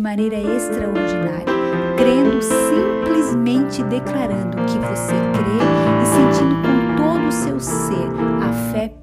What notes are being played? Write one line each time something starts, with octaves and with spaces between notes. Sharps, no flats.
A3
D4 F4
A3
D4 F4
F3
C4 E4 G4 C5
F3
C4 E4 G4 C5
A3
C4 E4
A3
C4 E4
C3
G3 D4 G4
C3
G3 D4 G4
A#2
F3 A#3
A#2
F3 A#3
A2
E3 G3 D4
A2
E3 G3 D4
E3
A#3 F4
E3
A#3 F4
C3
E3 A#3 E4 A4
C3
E3 A#3 E4 A4
A#2